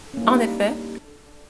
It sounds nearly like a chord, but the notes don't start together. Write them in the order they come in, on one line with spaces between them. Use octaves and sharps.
C#4 A#3 E4 G3 D#4